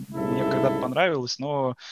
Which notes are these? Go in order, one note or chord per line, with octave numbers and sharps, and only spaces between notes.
C2 G#2 C#3 E4 A4 E5